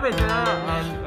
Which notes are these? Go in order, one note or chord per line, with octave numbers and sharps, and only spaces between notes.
E3 C5
B4
F4
C5
G3
G4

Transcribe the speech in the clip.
pensar al,